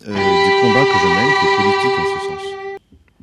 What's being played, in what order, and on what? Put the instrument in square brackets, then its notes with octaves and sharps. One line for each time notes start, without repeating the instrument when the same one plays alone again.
[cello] G4 [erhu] B5